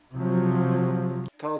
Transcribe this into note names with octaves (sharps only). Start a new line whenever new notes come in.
C3 F3 F#3